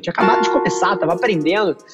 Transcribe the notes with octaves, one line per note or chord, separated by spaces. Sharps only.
F4 F#4 A#4 A5